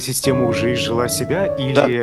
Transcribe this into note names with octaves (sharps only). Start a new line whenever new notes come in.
G#1 F#2 D3 C#5
E5
D5
C#5
A4
C#3 E3 G#4